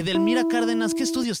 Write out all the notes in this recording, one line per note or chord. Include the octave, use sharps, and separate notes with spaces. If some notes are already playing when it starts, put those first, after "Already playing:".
E4